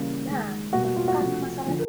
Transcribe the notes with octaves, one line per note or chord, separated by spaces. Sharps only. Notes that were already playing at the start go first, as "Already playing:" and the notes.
Already playing: C#3 E3 G3 A#3
D#3 G#3
B2 G3 A#3 F#4
F#4
F4
F#4
C3 F3 A3
D3 F3